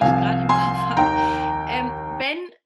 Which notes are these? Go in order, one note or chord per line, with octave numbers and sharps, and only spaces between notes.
C2 C3 F3 F5 G#5
G#5 C6
D#2 D#3 G5 A#5